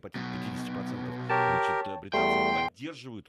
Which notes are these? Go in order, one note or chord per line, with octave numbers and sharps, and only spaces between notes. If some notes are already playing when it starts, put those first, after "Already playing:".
B1 B2
G4 A#4 C#5 G5 A5
E2 G3 A3 G5 C6